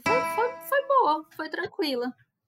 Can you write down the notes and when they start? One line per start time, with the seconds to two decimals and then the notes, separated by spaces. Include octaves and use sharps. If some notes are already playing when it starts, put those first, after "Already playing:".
0.06 E4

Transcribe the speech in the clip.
Foi, foi, foi boa, foi tranquila.